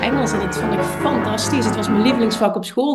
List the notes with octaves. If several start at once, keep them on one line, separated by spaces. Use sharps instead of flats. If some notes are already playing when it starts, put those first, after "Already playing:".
Already playing: D#2 C5
D#3
D2
D3 F3
G1 C#5
G2 E3
G#1
G#2 F3
C#2
C#3 F3
B1 C#5